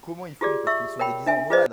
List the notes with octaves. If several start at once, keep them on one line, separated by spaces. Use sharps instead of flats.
F4 G4 G#4 D5
E5 C#6 E6
A#4 C#5 G5 B5
D4 E5 G#5
F4 G#4 B4 C5 D5 D#5